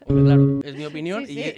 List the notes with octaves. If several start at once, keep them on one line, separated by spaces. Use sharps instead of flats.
C#3